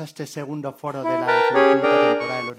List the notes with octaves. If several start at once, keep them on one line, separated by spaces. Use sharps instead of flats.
E4
A#4 B4 G5 A5 A#5
C#4 G4 G#4 C#5
D4 G#4 A#4 D5 G5 A#5
C#6